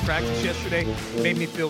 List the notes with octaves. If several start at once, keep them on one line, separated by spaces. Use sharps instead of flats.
A#2
A2
A#2